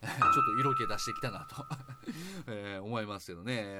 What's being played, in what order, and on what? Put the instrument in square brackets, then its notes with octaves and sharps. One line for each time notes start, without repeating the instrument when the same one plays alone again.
[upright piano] D#6 E6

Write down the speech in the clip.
ちょっと色気出してきたなと。えー思いますけどね。